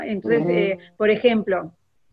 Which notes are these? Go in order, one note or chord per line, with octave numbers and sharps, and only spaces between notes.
A2
E3
D3
D#3
F3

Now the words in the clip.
Entonces, por ejemplo,